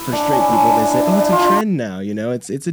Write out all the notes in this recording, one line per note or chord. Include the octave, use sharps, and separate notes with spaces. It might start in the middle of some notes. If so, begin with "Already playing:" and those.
Already playing: E4
D4
C#4
D4
E4
D4
D4
F4